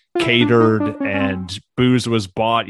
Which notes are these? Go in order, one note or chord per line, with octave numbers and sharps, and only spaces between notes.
F4
E4
D4
D#4
D4
C#4
C#4
C4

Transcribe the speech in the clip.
catered and booze was bought.